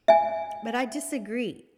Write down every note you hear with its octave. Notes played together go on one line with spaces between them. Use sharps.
E5 G#5